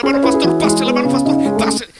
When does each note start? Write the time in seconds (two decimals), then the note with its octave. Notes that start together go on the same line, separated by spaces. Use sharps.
0.03 C#4 G#4
0.14 C#5
0.23 E4 B4
0.34 G#4
0.44 E3 F#4
0.64 G#3 E4
0.85 B3
1.05 C#3
1.25 C#3 D#4
1.36 D#4
1.45 G#3 C#4
1.56 A3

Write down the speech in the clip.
hermano pastor, pásele, hermano pastor, pásele.